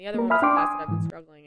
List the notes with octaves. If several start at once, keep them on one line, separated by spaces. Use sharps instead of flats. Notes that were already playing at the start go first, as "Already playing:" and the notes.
A#3 A#4
E5 G#5 B5 D#6 F6
D4 G5 C6 D6
G#5 D#6
G#2 E3